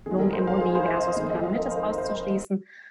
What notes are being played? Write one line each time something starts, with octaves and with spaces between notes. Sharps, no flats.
F2 D#3 G#3 G#4
A#4
C5
F5
G#4
C5
D#5
D#5
F2 D#3 G#3 C5
D#5
F5
A#4
C5
D#5
C5
C5
G#3 C5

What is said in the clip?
Lungenembolie versus Pneumonitis auszuschließen